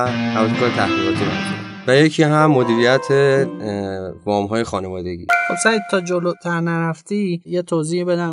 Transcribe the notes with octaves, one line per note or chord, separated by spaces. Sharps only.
A#2
A2 C4
E4
A2 D#3
G3
B4 A#5
C4 E4 C#5
C5
A2 F3 D4
F5 F6 F#6 C7 D7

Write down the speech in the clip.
البته کار تحقیقاتی منظورم. و یکی هم مدیریت وام های خانوادگی. خب سعید تا جلوتر نرفتی یه توضیح بدم.